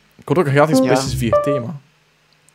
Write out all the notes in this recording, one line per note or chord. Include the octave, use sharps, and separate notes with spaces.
C4
C2
D5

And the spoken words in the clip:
ik had ook een gratis ja. PlayStation 4 thema.